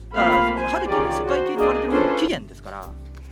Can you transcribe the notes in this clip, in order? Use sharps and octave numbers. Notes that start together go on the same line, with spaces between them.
A3 A#3 C4 F4 F5 B5
C5 G#5
D#3 C#4 F4 G4 G#4 D5
F#4 C5
A#3 D4 G#4 D5 D#5
C#4 D4 F4 A4 B4 C5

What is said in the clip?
だから春樹は世界系って言われてるものの起源ですから